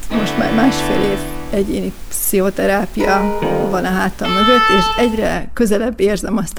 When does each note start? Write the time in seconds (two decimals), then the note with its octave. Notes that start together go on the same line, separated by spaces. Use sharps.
0.10 D3 E3 A3 B3
3.00 G#3 A#4 B4
3.42 F2 D#3 G3
4.25 A4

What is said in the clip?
Most már másfél év egyéni pszichoterápia van a hátam mögött, és egyre közelebb érzem azt